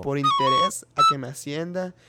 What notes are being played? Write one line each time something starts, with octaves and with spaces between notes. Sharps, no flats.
D#6
C#6
B5
C#6
E6